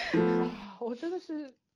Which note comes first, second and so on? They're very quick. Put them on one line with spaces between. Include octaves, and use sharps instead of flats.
F3 A3 B3